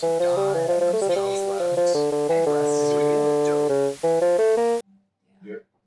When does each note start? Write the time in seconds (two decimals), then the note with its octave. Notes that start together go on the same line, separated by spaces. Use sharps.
0.03 E3
0.20 F3
0.37 G3
0.54 E3
0.68 F3
0.81 F3
0.93 A3
1.01 G3
1.09 F3
1.16 G3
1.59 F3
1.77 F3
1.94 D3
2.12 D3
2.29 E3
2.46 D3
3.69 C#3
4.03 E3
4.21 F3
4.38 A3
4.57 A#3